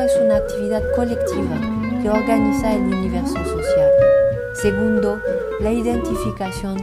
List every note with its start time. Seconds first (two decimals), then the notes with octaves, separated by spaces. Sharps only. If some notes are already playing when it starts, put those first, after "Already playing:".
Already playing: C#5
0.39 A4
0.46 B4
0.81 B4
0.89 C#5
0.96 B4
1.17 C#5
1.26 F#4
1.35 C#4
1.43 B3
1.52 A3
1.87 B3
2.05 B3
2.23 C#4
2.58 B3
3.02 A3
3.11 B3
3.20 C#4
3.29 F#4
3.46 A4
3.65 C#5
4.35 B4
4.98 A4
5.06 B4
5.25 C#5
5.33 B4
5.41 A4
5.72 E4
5.76 F#4
5.85 E4
5.94 F#4
6.02 E4
6.11 F#4